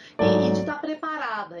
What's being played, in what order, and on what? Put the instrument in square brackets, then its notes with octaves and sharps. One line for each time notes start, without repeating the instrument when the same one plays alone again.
[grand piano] G#2 F#3 A3 D5